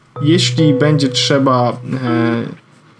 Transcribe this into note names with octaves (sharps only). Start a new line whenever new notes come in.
B2
B4
E4